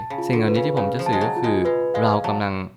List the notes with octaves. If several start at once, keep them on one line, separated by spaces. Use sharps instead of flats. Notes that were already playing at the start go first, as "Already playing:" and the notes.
Already playing: A5
C#3
F4
D3
B4
C#3
C#3 F5
F3
A5
G#3
F#3
F4
G#3
G#3 B4
G#3 F5
F#3 A5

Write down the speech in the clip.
สิ่งเหล่านี้ที่ผมจะสื่อก็คือเรากำลัง